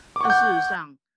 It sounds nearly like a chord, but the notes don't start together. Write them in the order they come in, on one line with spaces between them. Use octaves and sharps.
D6 C#6 F#5 G6